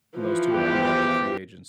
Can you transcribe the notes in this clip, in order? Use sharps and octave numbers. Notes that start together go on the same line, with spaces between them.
E3 F3
E2 G4